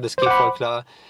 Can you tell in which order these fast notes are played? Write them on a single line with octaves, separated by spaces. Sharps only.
C5 D6 F#5 B5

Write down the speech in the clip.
das geht voll klar.